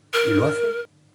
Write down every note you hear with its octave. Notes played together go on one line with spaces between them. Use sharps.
A#4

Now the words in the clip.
Y lo hace